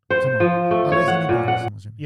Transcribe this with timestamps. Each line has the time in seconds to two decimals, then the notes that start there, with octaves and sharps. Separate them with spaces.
0.10 C5
0.40 F3
0.71 A3
0.92 C#5
1.08 F#5
1.29 A#2
1.48 F#5